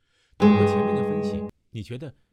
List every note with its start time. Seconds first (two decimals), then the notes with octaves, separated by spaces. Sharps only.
0.40 G2 G#3